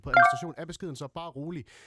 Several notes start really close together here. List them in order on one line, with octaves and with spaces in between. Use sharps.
F6 F5 G6 D6 F#5